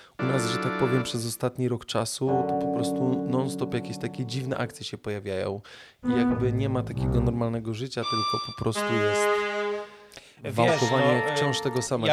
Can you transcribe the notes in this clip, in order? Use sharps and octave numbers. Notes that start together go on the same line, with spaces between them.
F#3 D4 E4 F4 A4 D5
F#2 D3
B3
A1
C2
D6
G#3
A#3 A4 A#4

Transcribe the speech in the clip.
u nas, że tak powiem, przez ostatni rok czasu to po prostu non-stop jakieś takie dziwne akcje się pojawiają i jakby nie ma takiego normalnego życia, tylko po prostu jest Wiesz, wałkowanie no, e, wciąż tego samego.